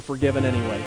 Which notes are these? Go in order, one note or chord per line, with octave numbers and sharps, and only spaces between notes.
G2 D3 F3 C4 F4
G#2
G2